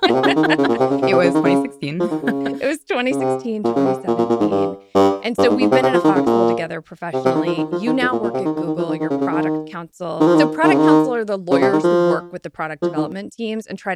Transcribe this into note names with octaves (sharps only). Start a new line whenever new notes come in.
A#2
C3
C#3
D#3
D#3
C#3
A#2
C3
C#3
C3
C3
C#3
D#3
C#3
F3
D#3
C#3
C#3
C3
A#2
C#3
C3
A#2
A#2
A#2
G#2
G2
G2
G2
G#2
G#2
C3
C3
F3
D#3
C#3
A#2
C3
C3
D#3
F3
D#3
F3
D#3
F2
A#2
A#2
C3
D#3
D#3
D#3
F3
D#3
D#3
C#3
C#3
D#3
D#3
F3
D#3
D#3
C#3
D#3
C#3
C3
D#3
F3
F3
D#3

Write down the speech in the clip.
It was 2016. it was 2016, 2017. And so we've been in a foxhole together professionally. You now work at Google, your product counsel. So, product counsel are the lawyers who work with the product development teams and try